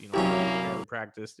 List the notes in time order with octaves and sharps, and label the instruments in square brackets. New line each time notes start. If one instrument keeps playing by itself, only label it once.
[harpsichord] C2 F#2 C#4 [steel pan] F#3 E4 G4 [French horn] A#3